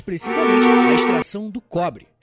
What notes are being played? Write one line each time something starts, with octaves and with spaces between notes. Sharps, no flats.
B3 F#4 G4 A4 A#4